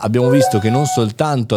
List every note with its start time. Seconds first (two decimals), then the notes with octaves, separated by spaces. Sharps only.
0.20 B4
0.31 C5
0.43 F#5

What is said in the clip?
abbiamo visto che non soltanto